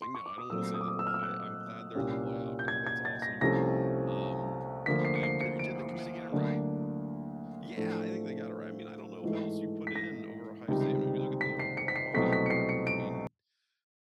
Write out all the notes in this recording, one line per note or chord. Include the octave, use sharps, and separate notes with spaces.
C6
C#6
D6
D#6
A#2 F#3 A3 C4 E6
D#6
D6
D#6
E6
F6
E6
F#6
C2 A#2 G3 A#3 C#4
G6
G#6
G#6
A6
A#6
C2 C3 F3 A3 C#4 A#6
D2 D3 F3 A#3 B6
C7
C#7
C7
C#7
D7
D2 D3 F#3 A#3 D4
A2 F3 A3 D4
G#2 E3 A3
B6
A#6
C#2 C3 D#3 G3
B6
C7
C#7
B6
C7
C2 B2 F#3 A3 C4 B6
B6
C#7
C7
C#7
D7